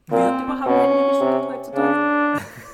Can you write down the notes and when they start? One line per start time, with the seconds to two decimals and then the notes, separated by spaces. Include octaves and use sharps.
0.11 A#2 C4
0.66 B2 C#4
1.20 C3
1.74 C#3 D4